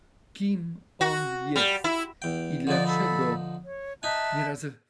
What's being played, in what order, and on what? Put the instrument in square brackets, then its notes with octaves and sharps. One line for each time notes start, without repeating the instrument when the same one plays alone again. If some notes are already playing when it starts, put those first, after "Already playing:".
[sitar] F#4
G3
E4
[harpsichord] E2 G5
[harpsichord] D3 F3 D#4 [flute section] D5
[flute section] A4 B5 E6
C#5
[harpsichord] D#4 G#5 [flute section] E5 A5 F#6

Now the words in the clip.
kim On jest i dlaczego nieraz